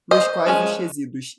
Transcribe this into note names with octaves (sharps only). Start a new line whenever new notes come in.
C5 D#5
F3 G#3 C#4